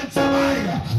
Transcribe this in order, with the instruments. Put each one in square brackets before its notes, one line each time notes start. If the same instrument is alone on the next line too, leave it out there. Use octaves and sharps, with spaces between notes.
[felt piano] C#4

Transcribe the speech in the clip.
el Chabay